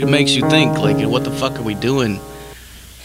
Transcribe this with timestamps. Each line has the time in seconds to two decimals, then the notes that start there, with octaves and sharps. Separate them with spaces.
0.02 C#3
0.42 D#3
0.83 C#3